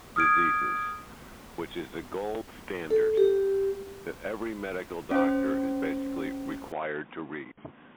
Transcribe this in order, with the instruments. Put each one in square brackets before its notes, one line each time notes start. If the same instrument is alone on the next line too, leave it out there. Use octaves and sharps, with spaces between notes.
[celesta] D#6 F6 G#6 D7
[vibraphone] A4
G4
[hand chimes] C#4 C5